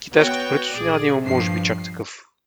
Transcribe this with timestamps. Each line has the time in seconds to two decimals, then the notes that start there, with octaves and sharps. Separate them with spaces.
0.11 B3 F#4 C#5 G5
0.72 A#1 G#4 D5
1.22 G2 F3 C7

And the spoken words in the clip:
китайското правителство няма да има, може би, чак такъв